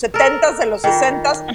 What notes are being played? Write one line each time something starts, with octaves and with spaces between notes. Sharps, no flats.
A4 A#4
D#3 F4 G#4 G5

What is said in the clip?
70s, de los 60s,